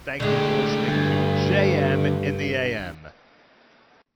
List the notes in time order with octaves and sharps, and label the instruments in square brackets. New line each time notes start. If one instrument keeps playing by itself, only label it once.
[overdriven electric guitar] A2 G4 [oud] D3 G#3
[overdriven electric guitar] D2 [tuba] G2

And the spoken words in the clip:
Thank you for listening to JM in the AM.